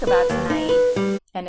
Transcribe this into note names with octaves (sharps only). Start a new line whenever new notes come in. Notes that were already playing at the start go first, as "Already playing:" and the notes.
B4
D#2
D#4
B4
G3